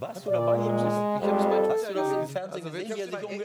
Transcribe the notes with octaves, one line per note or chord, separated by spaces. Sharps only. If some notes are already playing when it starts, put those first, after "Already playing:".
A#2 D5
G#3
F2 G3 G#3
A4
D#4 G4